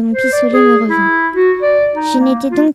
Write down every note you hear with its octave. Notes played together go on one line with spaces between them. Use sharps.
C5
D5
G#4
E4
F#4
D5
D#4
A#3
F4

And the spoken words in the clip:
mon pistolet me revint. Je n'étais donc